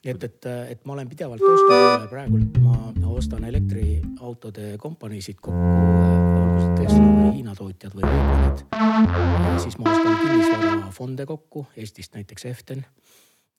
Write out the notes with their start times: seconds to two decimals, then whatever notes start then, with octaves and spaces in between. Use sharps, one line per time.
1.41 G4
1.70 B3 D5 D#6
2.27 A2
2.41 D#3
2.55 B2
2.74 B3
2.96 F2
3.17 D2
3.38 E4
3.54 G2
3.82 D#2
4.03 C4
5.48 F2
6.86 D#2 G#3
8.03 C#2
8.73 A3
9.05 F2
9.86 E4